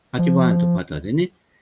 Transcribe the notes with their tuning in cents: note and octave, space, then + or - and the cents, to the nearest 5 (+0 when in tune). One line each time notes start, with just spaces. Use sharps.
F3 -10